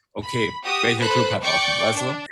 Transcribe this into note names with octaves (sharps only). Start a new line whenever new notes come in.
B5
F#4 G4 D#6
A4 B4 C5 B5 F#6
D5 G5 C#6 D6 G6 C#7
D4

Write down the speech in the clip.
Okay, welcher Club hat offen, weißt du?